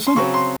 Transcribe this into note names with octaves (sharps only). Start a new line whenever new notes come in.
C6
C#3 F#3 C4 C#6
C6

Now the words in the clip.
son?